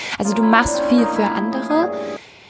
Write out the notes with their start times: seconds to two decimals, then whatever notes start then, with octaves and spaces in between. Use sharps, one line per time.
0.24 C#3 F3 A#3 F4
0.43 E4
0.61 D4
0.73 C4
0.79 C#4
0.97 A2 F3 A#3 D#4
1.16 E4
1.52 G#4
1.70 G2 E3 A3 G#4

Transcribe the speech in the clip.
Also du machst viel für andere.